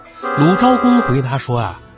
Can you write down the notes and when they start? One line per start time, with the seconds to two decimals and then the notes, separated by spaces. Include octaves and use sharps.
0.23 B3 C#4 G4 G#4 C5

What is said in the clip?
鲁昭公回答说：“啊，